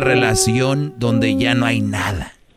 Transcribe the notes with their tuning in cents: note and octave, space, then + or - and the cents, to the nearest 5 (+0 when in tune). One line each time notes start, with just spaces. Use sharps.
F#4 +45
C4 +35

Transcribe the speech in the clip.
relación donde ya no hay nada.